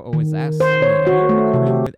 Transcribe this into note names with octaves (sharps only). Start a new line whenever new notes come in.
D#3
C5
C#5
F#4
A3
C3
G4